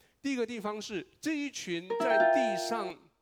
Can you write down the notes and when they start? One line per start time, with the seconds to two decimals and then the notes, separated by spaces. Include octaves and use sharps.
1.90 A#4
2.00 E4
2.10 G5
2.20 F4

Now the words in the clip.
第一个地方是这一群在地上